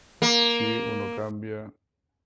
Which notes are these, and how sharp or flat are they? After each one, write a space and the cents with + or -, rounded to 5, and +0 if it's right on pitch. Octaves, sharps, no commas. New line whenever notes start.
A#3 +10